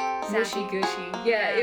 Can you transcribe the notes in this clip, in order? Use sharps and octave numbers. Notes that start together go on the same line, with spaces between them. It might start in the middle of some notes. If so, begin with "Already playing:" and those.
Already playing: C4 G4 A4
D#4
C4
F3 F#4 G#4
A#3